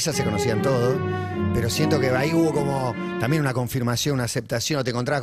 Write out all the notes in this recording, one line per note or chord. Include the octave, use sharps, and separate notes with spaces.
F2 D3 F#3 G#4
D3 F3 G#3 G4
G2 D#3 F#3 A3 F#4
F#2 D3 F3 G#3 F4
G2 E3 G#3 C4 D#4 F#4
D3 F3 A3 E4
D#2 C#3 F#3 F4
F#3 A3 D4 F4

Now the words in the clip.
ya se conocían todos, pero siento que ahí hubo como también una confirmación, una aceptación, o te encontrabas